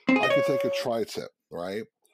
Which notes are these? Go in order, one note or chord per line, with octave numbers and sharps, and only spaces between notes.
C4
G#4
D#5
C#5